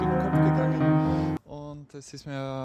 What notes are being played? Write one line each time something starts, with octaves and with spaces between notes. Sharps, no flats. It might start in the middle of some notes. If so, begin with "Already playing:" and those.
Already playing: D#2 D#3 F#3
C4
D#3
C4
D#3
F2